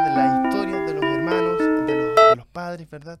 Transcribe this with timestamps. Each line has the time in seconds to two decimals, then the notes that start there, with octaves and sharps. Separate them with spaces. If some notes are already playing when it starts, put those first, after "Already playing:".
Already playing: E4 G5 G6
0.16 C4
0.45 E4
0.73 G4
1.02 E4
1.32 A4
1.60 D#4
1.88 A4
2.17 A4 E5 E6